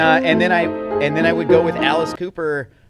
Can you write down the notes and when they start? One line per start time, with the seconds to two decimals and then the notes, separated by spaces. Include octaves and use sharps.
0.03 C4
0.32 A3
0.62 D#4
0.91 G#4
1.21 A#3
1.49 F3
1.79 D#4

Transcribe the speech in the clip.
Uh, and then I and then I would go with Alice Cooper